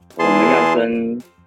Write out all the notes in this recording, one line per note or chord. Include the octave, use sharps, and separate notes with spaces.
E2 G#4 A5 C6